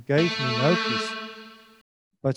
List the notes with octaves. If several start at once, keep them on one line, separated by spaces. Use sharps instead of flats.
A3